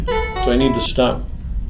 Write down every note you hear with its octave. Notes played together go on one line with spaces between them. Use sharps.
B4
A4
F#4
E4